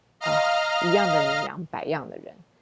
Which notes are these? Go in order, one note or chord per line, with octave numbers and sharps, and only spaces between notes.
D#5 F5 A#5 F6